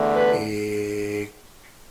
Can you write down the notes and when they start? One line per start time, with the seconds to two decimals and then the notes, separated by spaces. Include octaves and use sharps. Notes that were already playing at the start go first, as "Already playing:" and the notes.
Already playing: E2 D3 A3
0.15 B4